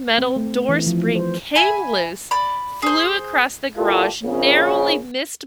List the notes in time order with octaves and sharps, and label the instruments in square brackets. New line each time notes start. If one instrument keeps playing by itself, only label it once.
[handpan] C4
A3
E3
F3
C5
[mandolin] E5 G#5 B5
D5 B5
G#4 C5
[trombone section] A#2 E4 F4 G4 A4
A#1 C#3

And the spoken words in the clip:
metal door spring came loose, flew across the garage, narrowly missed